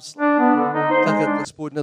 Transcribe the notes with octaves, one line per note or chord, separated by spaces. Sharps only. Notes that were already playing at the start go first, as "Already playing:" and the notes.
D4
B3
D3
D#4
C5
G#3
D4